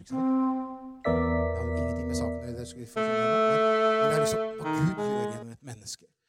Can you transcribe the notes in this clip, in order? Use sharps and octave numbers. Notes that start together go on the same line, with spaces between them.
C4
E2 B3 A#4 D5 E5 B6
A3
D#3
G#3